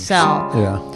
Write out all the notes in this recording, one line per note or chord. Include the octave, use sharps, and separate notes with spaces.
C#3 G3 G#3 F4